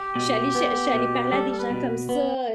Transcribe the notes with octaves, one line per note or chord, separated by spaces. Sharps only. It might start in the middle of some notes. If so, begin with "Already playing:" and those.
Already playing: G4
B2
B3
B2
G3 A4
A4
B4
B2
B3